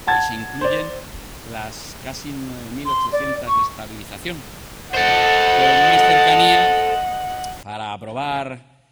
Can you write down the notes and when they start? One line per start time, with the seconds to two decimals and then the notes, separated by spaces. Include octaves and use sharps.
0.07 F#5 A5 G#6
0.61 C5 D5
2.86 C6
3.12 D5
3.47 C#6
4.94 A4 C5 D#5 F#5